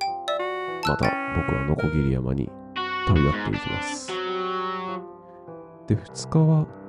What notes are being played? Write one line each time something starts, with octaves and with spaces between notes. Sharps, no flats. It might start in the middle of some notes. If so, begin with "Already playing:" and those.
G5
D5 E5
F#4
A5 E6 F#6
C#4 G5 A6
A#4
F#4
F#4
G#2
D4
F#3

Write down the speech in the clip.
また僕はノコギリ山に旅立っていきます。で、2日は、